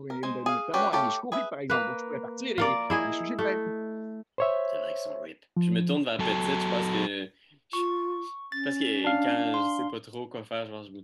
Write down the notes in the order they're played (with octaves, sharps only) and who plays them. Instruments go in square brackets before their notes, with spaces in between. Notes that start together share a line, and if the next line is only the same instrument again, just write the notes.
[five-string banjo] A#4
G#3 C5 G#5
G#4 F5
C#4 D4 F#4 G4 B4
A3 G4 A4 C#5 F5
G#4 B4 E5
[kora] A#3 B4
F4 A#4 D5
E4 G#4 D#5
A3
[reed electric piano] C5 C#5 E5
F3
[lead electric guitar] F#3 A4
[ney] F4 [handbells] C#6
[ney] C#4 [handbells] A6
[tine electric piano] D4 F5
[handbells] C6